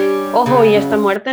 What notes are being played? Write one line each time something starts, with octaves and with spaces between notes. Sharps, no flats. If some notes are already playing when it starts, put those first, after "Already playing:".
Already playing: G3 C#4 D4 G4
C#3 F#3 B3
C#4
C#4